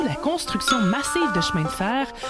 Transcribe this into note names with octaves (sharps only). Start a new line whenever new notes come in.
C4
C#5 E6 F6
D4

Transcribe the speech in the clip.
la construction massive de chemins de fer